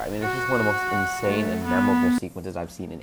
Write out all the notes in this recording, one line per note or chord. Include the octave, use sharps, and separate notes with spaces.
F#4
A3
B3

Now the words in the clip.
I mean, it's just one of the most insane and memorable sequences I've seen in